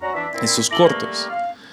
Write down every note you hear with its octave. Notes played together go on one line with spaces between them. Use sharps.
C#4 F#4 D5 A#5
E3 D4 D5 E5 B6
A#2 C4 E4
E4 A4 D6 A#6 F#7 G7
G3 A3 A#3
F5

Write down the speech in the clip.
estos cortos.